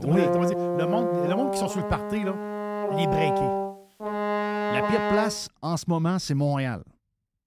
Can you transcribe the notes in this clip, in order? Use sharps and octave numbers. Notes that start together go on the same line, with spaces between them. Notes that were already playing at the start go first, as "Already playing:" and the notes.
F3
F3
G3
G#3
G3
G#3
G#3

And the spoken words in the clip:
Oui. On dit, le, monde le monde qui sont sur le party, là, les breaker. La pire place en ce moment, c'est Montréal.